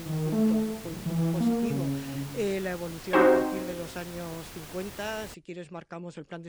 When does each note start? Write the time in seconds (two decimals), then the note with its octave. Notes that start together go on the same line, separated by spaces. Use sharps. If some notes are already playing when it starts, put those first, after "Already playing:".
0.06 D#3
0.32 A3
0.84 D1
1.06 E3
1.40 A#3
1.70 C#3
3.13 C4 D#4 F#4 G4 C5